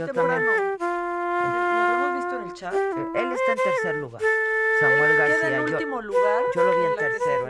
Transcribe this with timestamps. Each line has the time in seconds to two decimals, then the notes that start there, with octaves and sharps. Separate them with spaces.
0.15 B4
0.36 A4
0.58 G4
0.79 F4
2.72 G4
2.92 E4
3.14 F4
3.35 C5
3.57 C5
3.78 A4
4.21 A4
6.12 B4
6.56 B4
6.98 A4
7.19 B4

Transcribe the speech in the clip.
temprano. ¿Lo habremos visto en el chat? Eh, él está en tercer lugar. Samuel García. Queda en último lugar. Yo lo vi en, tercero